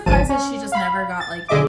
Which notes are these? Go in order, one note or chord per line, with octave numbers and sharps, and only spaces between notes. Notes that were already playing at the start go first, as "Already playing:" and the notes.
G#1 C#2 F3 A5 D#7
C#4
F5 B5
A6
B1 D3 G#4 D#5 E5 D6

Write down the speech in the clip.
surprised that she just never got like E.